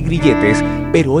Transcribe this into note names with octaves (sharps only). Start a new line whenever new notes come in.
D4 E4